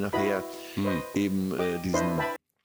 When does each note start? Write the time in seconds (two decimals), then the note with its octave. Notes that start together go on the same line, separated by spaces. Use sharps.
0.13 E4 F#4 B4 D#5 B5
0.85 B4 C5 D#5
1.59 G4 D#5 D6
1.93 D4 E4 B4 C5 D#5 C6
2.18 B4 E5 G5 A5 B5